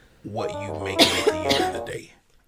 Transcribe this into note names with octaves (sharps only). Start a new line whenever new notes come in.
G#3
D4
D#2
G2
E4
A#2
D#4
C#3
F#4
A#2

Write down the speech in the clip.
what you make it at the end of the day.